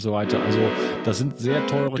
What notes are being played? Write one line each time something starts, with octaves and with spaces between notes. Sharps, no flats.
D3 F#3 G#3 B3 D#4 E5
G#3 A#3 C4 B4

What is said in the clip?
so weiter. Also das sind sehr teure